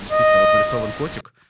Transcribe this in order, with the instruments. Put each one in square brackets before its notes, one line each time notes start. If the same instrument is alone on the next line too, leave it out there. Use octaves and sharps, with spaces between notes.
[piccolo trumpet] D#5